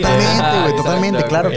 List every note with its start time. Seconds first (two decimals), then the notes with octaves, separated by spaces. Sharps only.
0.04 B2 A3 C4 F5 A5 C6